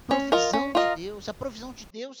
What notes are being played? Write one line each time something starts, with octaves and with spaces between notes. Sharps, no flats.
C#4
F4 A#4 D#5
C#4
F4 A#4 D#5